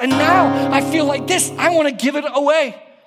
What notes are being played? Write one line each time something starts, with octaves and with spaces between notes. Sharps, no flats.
G#2 C#3 C4 D#4 F4 F#4